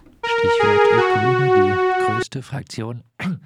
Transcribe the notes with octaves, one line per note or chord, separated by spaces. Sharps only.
A#4
G#4
F#4